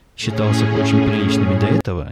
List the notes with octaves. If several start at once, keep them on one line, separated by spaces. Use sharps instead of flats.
A2 C#4 G#4